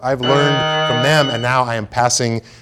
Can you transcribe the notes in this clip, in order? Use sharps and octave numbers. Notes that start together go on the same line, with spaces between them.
D#3 F#6